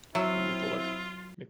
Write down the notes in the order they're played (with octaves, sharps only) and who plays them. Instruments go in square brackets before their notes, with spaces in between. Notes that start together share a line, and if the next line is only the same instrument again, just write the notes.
[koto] F#3 [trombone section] C4 E4 [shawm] F4 [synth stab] E5